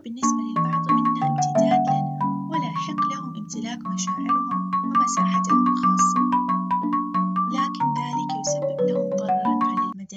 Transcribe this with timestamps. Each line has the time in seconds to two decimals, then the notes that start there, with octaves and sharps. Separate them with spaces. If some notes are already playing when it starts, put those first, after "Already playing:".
0.23 A#3 D4 C#6
0.56 E3 C#6
0.73 C#6
0.89 A#3 D4 C#6
1.05 C#6
1.22 D3 G5
1.38 F#5
1.55 G3 A#3 C#4 E5
1.71 F#5
1.87 D3 G5
2.21 G3 A#3 C#4 B5
2.54 E3 B5
2.76 C#6
2.87 G3 A#3 D4
2.98 D6
3.19 E3
3.52 G3 A#3 D4
3.85 F#3 C#6
4.07 C#6
4.18 A#3 C#4
4.29 D6
4.51 F#3 C#6
4.73 C#6
4.84 A#3 C#4
4.95 D6
5.17 F#3 C#6
5.34 C#6
5.50 B3 D4 D6
5.66 C#6
5.83 F#3 D6
5.99 D6
6.16 B3 D4 C#6
6.32 B5
6.48 F#3 C#6
6.71 B5
6.82 A#3 D4
6.93 C#6
7.14 F#3 C#6
7.36 D6
7.48 A#3 D4
7.58 C#6
7.80 D3 A#5
7.96 B5
8.13 F#3 B3 D4 A#5
8.29 G5
8.46 D3 D5
8.62 C#5
8.79 F#3 B3 D4 B4
8.95 C#5
9.12 G3 C#5
9.29 F#5
9.45 A#3 D4 B5
9.61 C#6
9.77 C#6